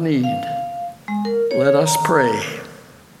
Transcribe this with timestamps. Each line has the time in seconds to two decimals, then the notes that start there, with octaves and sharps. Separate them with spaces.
0.24 F5
1.08 G#3
1.25 A#4
1.51 C#5
1.86 A#5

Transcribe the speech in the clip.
need. Let us pray.